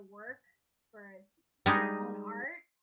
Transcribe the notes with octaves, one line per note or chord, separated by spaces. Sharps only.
G3 G#3 D#4